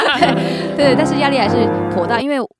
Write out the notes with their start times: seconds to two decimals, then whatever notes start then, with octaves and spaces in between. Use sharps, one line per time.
0.18 E2 E3 G3 C4 F4
0.81 C#2 C#3 F3
1.44 G#1 G#2 F3 A#3 F4
2.06 G#3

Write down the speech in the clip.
对对，但是压力还是颇大，因为